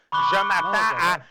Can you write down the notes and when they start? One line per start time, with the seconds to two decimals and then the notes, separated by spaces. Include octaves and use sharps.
0.12 B5 C#6 D6 F#6 G7